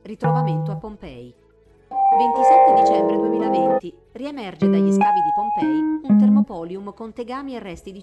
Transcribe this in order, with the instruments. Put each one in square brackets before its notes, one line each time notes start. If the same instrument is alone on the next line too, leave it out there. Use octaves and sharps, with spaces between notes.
[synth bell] D#3
[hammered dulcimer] G5 C6
A#4 A#5
G4 C5 D5 G5
G#2 E3 G3
C3
A4 B4 D#5
[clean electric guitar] G3
G#5
D#4
G#3